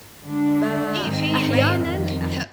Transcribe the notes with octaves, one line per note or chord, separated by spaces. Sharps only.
D3 G#3 D4
G#2 D#3 G3 C4 D#4
F2 D#3 G3